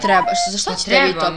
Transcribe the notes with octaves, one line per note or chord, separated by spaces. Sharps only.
B5
A#5
C#6
B5
F5